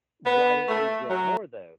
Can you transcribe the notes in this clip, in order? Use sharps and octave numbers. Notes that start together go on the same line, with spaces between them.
B3
A3
F#3